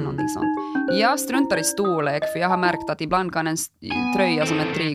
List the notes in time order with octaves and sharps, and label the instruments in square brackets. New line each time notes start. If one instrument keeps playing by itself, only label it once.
[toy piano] D#4
D#4
G4
C#4
C5
E4
D5
D#6
D#5
A5
E4
[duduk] B3 [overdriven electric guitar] G#5
[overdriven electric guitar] E3 C4 [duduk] A4
[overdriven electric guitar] D#3